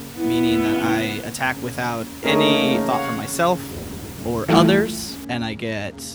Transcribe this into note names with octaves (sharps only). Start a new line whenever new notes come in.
B3 E4
A3 A#3 C#4 D#4 G#4 A#4
C#5 F5 F#5
E3 G3 A3 E4 F4